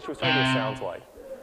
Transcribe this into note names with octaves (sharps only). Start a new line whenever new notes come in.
C3